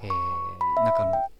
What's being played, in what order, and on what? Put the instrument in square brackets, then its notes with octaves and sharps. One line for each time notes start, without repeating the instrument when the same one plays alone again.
[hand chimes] C#6
B5
E5
G5